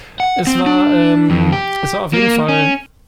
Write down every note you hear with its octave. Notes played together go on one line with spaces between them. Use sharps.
F#5
C4
D4
F2
G4
A#3
C#4